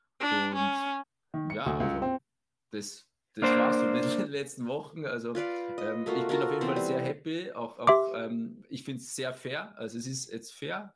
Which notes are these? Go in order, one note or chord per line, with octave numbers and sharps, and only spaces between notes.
D4
C#4
D#3
C#7
D2
C#2
C4
A#3 D4 C5
F4 B4 D5 F5
D#5
A3 A#3 F4 F#4
F4 F#4 A4 A#4
E3 B3 C4 C5
G3
G4 E5 C6 D6